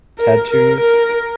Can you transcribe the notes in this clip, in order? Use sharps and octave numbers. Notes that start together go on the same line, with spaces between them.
A#4
A#4
A#4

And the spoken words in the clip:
tattoos,